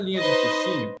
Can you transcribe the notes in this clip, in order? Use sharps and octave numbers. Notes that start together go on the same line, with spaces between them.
D#4 B4 C5 D#5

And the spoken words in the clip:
linha de raciocínio,